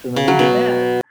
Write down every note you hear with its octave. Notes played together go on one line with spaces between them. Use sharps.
C#3
F#3
B2